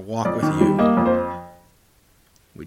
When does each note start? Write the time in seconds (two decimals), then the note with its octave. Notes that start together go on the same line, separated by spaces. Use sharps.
0.25 F2 D5
0.43 D#3
0.61 G3
0.79 A#3 D#5
0.97 F2
1.05 C5